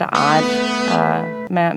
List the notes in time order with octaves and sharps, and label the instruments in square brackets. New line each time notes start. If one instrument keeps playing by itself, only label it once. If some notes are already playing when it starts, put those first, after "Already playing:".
[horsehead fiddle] A3 B4 [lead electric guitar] B3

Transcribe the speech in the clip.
det er eh, med,